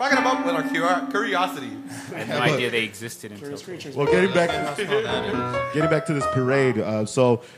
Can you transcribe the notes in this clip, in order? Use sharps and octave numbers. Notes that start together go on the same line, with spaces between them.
C4 C#4 D5 A5
A#4
F5
B1
B2
C#5
E5
D#5